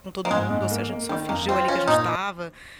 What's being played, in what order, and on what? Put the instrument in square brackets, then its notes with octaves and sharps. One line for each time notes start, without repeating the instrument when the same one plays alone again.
[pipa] A#3
[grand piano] G#2 [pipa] G#3
[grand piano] G#2
A#3
A#3
[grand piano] D#3 [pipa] G3
[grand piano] F2 [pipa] A#3
[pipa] C4 [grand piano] F4
[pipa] C#4 [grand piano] F4
[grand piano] A#2 [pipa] D#4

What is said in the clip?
com todo mundo, ou se a gente só fingiu ali que a gente estava.